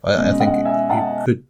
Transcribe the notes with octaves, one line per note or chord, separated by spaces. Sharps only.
B2 G#3 C#4 D#5
D#5 F#5
E5 G#5
F#5 A5